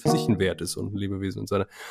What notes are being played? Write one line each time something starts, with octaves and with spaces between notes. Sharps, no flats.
D#3 A#3 F#4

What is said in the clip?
für sich ein Wert ist und ein Lebewesen und so weiter.